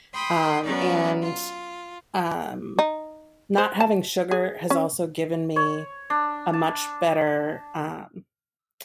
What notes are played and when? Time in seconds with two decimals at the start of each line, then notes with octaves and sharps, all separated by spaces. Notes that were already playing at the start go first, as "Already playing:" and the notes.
0.13 G5 B5 C6 D#6
0.63 F#3 B3 C#4 A#4 D5
1.22 F4
2.79 D#4
3.58 C5
3.80 A5
4.31 G#4
4.70 C#4
5.56 C#5
6.10 D4
6.53 A5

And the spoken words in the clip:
Um, and um, not having sugar has also given me a much better, um,